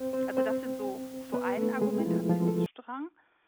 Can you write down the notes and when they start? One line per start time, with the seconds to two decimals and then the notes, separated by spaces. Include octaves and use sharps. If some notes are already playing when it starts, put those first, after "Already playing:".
Already playing: C4 C5
0.13 C4 C5
0.37 C4 C5
1.34 B3 B4
1.57 A3 A4
1.82 G#3 G#4
2.00 E4
2.05 F3 F4
2.30 F3 F4
2.48 A4